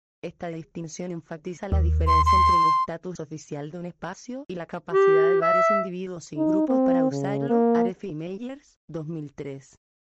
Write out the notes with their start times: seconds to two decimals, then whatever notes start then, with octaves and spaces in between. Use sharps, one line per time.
1.72 D#2
2.07 C6
2.26 C6
4.93 G4
5.42 E5
6.37 D#4
6.68 C4
7.11 C#3
7.49 A#3